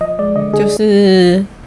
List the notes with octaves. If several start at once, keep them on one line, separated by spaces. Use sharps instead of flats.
F3 D#5
G#3 D5
D3 D#5
D3 G#4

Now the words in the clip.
就是。